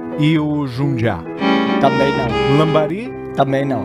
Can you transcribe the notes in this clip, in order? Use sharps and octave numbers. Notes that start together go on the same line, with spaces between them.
G3 A3 C#4
A#4
G3 G#4